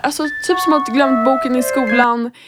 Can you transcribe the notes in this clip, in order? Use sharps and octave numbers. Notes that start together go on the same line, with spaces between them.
A6
F#5 C#6
E5
C5 D5
A#3 G#6 C7